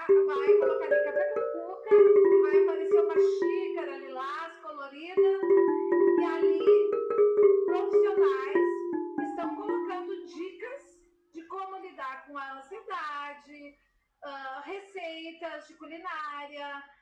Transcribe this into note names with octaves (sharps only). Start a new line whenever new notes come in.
G4
A#4
G#4
C5
A#4
D5
D5
A#4
C5
G#4
G4
G#4
G4
F4
G4
G4
G#4
G4
F4
G4
F4
G4
F4
D#4
F4
G4
F4
D#4
G4
A#4
G#4
A#4
A#4
G#4
G#4
G4
F4
G#4
G4
F4
D#4
D4
D#4
F4